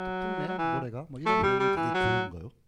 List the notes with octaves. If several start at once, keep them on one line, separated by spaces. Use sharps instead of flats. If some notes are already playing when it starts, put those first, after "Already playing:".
Already playing: F#3
F#3
E3
A3
G3
G3
E3
F#3